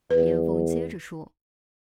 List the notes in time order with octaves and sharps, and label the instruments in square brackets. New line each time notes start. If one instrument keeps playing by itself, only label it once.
[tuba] E2 [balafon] B4